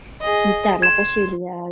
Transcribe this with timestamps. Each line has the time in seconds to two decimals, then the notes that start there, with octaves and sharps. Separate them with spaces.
0.21 G#4 D#5
0.82 C6 G#6 E7